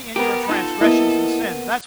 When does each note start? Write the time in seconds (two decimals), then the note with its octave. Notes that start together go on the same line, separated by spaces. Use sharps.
0.16 B3 G4 A#4
0.49 D#4 F4 A4
0.81 A#3 B3 E4 D#5